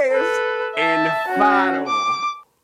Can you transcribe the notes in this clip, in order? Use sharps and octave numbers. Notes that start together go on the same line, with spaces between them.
A4 B4
E5 A5
C#4 F#4
D6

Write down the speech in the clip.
es El Faro.